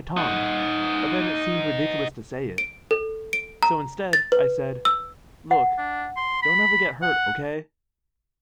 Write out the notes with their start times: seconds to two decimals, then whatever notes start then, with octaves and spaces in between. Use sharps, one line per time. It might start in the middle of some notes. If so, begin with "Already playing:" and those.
0.17 D#4 F#5
2.58 D7
2.91 A4
3.33 D7
3.63 A#5
4.13 A6
4.32 B4
4.85 E6
5.51 F#5
5.78 D4
6.17 C6
6.43 B5
7.02 F#5